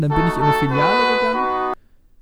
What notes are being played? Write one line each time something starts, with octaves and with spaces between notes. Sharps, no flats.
A3 D#4 F#4 A4
A4
G#3 B3 F#4 B4
B3 D#4 F#4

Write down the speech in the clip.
Dann bin ich in eine Filiale gegangen.